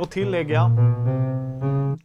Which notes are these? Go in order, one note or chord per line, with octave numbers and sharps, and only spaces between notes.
B2
A#2
B2
C3
C#3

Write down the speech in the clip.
att tillägga. Mm,